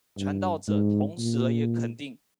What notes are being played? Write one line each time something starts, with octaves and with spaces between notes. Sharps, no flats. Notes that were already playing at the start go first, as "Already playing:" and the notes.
G2
G#2
A#2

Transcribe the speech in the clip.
传道者同时呢，也肯定